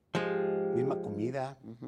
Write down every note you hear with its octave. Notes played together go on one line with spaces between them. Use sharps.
G#2 F3 G#3 G4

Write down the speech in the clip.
misma comida,